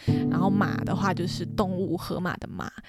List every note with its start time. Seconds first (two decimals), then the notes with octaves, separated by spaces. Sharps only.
0.07 A2 D3 B3 D4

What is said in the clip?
然后马的话就是动物河马的马，